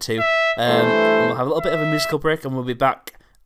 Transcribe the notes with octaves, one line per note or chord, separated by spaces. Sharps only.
E5
G2 E3 A3 C5
E5